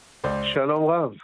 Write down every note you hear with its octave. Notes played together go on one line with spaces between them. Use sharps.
C#2 C5 D5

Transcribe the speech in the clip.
שלום רב.